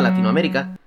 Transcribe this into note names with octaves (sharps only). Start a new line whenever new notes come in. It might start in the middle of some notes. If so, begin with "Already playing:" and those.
Already playing: F#3